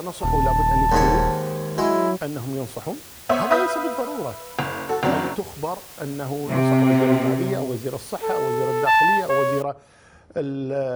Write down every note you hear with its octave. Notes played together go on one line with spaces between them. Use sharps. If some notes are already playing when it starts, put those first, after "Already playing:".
D#1 A5
D#2 G#2 C#5
F#3 G#3 E4
B3 C5 C#5 E5
B4 E5 F5 D#6 G6 B6
F#1
F#4 A4
F#1 F#2 F#3 C4 D4
C3
A4
A5
C#5